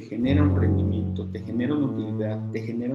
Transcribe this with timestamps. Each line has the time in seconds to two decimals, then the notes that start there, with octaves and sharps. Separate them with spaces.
0.23 F#1
1.38 A2